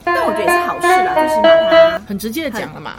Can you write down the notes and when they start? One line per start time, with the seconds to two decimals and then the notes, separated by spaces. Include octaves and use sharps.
0.06 F4
0.17 E4
0.26 D#4
0.35 E4
0.47 F4
0.83 F4
0.89 F#4
1.16 D#4
1.44 E4
1.71 E4